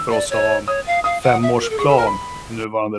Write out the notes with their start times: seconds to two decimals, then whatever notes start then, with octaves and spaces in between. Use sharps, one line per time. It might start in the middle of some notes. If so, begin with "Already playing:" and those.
Already playing: E6
0.11 D5
0.30 C#5
0.67 C#5 D#6
0.87 F5
1.04 F5 D#6
1.23 F#5
1.43 E5
1.60 A#4
1.70 A4
1.79 G#4 C#6
1.89 A4 B5
1.97 A#4 A#5
2.07 B5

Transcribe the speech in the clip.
för oss att ha en femårsplan med nuvarande